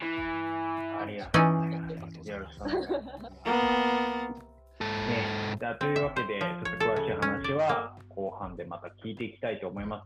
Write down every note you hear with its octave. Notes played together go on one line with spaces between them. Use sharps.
E3
E3 C#4 D#4 D5 D#5
A#3 B3
G#2 A4
C4
E5
C5
F3
C#5
A4
C#3
C#4
D5
A#3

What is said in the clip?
ありがとうございます。よろしくお願いします。ね、じゃあというわけで、ちょっと詳しい話は後半でまた聞いていきたいと思います。